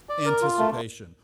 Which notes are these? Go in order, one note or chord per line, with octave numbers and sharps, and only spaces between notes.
D5
A#4
F4
A3